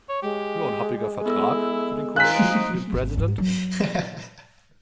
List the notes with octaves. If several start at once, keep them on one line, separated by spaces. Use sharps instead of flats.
C#5
G#3 G4
B3 E4 A4 E6
C4 F5 G#5 A#5 F#6 B6
G#3 C5 D7
D#4
G#1
G#2
F#3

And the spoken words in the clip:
ja, ein happiger Vertrag für den Kollegen, den President.